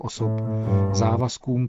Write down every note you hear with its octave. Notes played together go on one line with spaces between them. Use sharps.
A2
G2